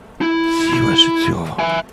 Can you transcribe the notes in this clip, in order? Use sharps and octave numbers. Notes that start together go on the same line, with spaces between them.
E4
E4
E5 G#5